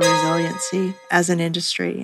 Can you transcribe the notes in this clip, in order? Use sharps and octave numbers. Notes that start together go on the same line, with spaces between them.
C5 A#5 D#6 G#6 B6 C7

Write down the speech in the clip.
resiliency as an industry.